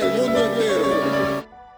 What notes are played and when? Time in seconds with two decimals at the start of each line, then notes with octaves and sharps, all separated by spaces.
0.02 C#3 E5
0.19 G3
0.28 E5
0.35 C#3 D5
0.52 G3
0.69 C#3 C#5
0.84 G3 C#5
0.91 D5
1.02 C#3
1.13 D5
1.20 G3